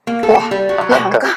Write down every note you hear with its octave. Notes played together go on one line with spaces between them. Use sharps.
A#3
A4
A#3
G3
F#4
F#3
B2